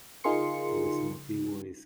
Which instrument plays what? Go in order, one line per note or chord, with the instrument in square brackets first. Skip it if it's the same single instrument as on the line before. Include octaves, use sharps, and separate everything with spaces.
[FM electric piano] D#4 F4 G#4 A#4 C6 C#7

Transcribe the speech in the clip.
Por ese motivo es